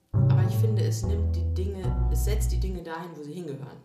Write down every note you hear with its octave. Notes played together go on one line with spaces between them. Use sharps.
G#2 C3 F#3 G3
A2
E2
A#1 B2